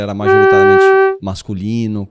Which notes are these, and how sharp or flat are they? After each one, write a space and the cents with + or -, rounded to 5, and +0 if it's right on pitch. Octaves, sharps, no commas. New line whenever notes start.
G4 -30